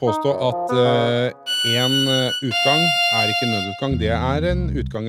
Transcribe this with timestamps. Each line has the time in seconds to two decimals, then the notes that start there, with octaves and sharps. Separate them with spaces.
0.07 D#4
0.31 F#2
0.51 F3
0.69 B3
0.85 C#3
1.48 F#6
2.52 F5
3.91 E2
4.49 C2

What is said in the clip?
påstå at én utgang er ikke nødutgang, det er en utgang